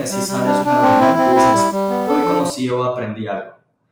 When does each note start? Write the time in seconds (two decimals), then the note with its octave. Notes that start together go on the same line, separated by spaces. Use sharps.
0.11 G3
0.28 G3
0.46 D4
0.65 D4
0.82 C4
1.01 E4
1.18 C4
1.36 E4
1.54 G3
1.72 G3
1.89 B3
2.07 A4
2.26 F3